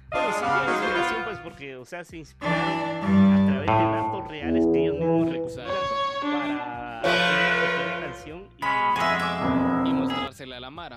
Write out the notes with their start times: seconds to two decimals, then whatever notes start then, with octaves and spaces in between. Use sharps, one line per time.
0.12 D4 F4 G#4 D5 D#5 F5
0.28 G#3
0.42 C#3 B3 G4 F5
0.67 F#3 G#3 D#4
0.82 G3 F4 F#4 B4 C5
0.95 B3 F4
2.42 E3 D4
3.02 G2 G3
3.68 A2
4.42 E2
4.98 E3
5.67 C#5
6.25 D4
7.04 F3 A3 F4 B4 C#5
8.62 G#3 C#4 B5
8.96 F2 B2 G#3 E5 G#5
9.20 E5 D6
9.42 E1 B3 C4
10.10 G#4 E5